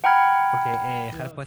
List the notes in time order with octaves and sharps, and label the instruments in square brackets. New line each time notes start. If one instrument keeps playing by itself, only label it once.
[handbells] F#5 G5 A#5 B5 F6 G#6